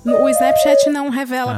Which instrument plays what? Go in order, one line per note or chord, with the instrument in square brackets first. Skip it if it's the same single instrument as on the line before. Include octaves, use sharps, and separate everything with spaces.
[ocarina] D5 [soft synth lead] D#5
[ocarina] F5
C#5